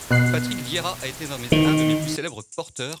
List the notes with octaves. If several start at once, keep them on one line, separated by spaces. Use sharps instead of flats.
B2 F#6 C7
D#3